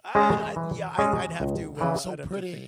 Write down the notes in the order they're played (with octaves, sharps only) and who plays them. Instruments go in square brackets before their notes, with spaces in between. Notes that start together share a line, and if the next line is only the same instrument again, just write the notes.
[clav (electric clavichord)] G#3 C#4 G#4 D#5
E3
G#3 C#4 G#4 D#5
C#2
C#3 E3